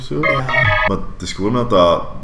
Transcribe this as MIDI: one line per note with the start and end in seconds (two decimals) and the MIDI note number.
0.23 0.39 73
0.23 0.39 75
0.23 0.39 84
0.49 0.63 75
0.49 0.63 76
0.49 0.63 82
0.49 0.63 85
0.65 0.87 75
0.65 0.87 80
0.65 0.87 81
0.65 0.87 83
0.65 0.87 85